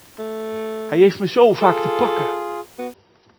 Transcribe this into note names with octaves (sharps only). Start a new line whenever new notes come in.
A3
F4 G#4 A4
B3 F#4